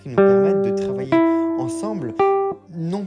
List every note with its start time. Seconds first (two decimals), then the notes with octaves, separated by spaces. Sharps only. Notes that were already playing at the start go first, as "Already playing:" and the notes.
0.18 G3
1.12 E4
2.19 G4